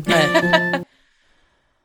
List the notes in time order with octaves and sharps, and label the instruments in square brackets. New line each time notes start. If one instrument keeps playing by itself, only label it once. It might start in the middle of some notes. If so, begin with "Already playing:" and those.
[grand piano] F3 [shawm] D5
[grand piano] F3 [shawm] A5